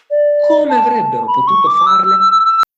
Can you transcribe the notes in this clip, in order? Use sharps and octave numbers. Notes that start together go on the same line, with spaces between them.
D5
A5
B5
C#6
D6
E6
E6